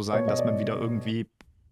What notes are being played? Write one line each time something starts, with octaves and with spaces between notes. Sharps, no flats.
B2 C#5
D#5
D5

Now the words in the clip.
sein, dass man wieder irgendwie,